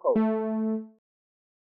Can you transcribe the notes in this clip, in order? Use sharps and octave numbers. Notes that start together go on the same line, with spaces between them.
A3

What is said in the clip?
Coates.